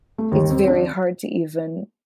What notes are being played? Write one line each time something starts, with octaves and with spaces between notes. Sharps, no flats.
A3
D#2 D#3 G3
C4
C4
D4